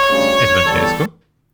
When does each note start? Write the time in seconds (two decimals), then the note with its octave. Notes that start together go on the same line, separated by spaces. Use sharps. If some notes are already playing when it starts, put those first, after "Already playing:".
Already playing: C#5
0.08 D2 C#3 G3
0.64 E2 D3 G3 A4